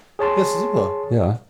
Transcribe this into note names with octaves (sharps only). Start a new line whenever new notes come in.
G#4 C#5 A5 C6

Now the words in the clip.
Ja, ist super. Ja.